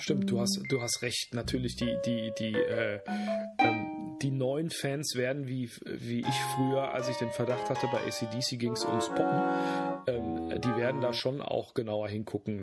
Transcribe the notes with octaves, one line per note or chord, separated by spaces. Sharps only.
G3
C7
B1
C#5
B4
D5
G#3
E5
D#4 G5
C3 F4 G#4
D#4 D5
E3 G#3 G#4 C5
A#4 B4 C#5 G#5
D4 G5
A3
D4 E4 F4 A4 A#4
E3 F#3 C#4 F#4
E2
G#4 D5 G5
A#2 A#4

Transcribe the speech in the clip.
Stimmt, du hast, du hast recht. Natürlich die, die, die äh, ähm, die neuen Fans werden wie, wie ich früher, als ich den Verdacht hatte, bei ACDC ging es ums Poppen, ähm, die werden da schon auch genauer hingucken.